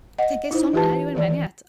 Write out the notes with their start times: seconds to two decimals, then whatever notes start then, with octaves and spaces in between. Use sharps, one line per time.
0.18 D#5 F#5
0.51 D#4 E4 C5
0.73 E3 F4 G4 B4 A5
1.15 D#3 E3 D5